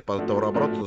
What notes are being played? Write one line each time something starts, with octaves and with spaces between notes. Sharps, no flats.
F3 A3 D4 F#4
F3 A3 D4 F#4